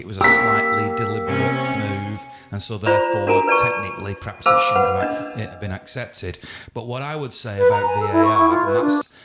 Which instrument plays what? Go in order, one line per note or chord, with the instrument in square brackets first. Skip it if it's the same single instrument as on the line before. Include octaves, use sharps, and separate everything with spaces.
[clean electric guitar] A#3 G4 [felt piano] E6 B6
[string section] C3 C#4 C#7
[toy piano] F4 C5 D5 A#5 B5
D4 F#4 A#4 G#5 A#5
B4 D5 A5 C#6
C5 F5 A5 B5 D6 E6
B4 F#5 B5
D4 D#5
[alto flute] B4
A#5
G#5
A4
E4
C#6
E4
F4
B4
D4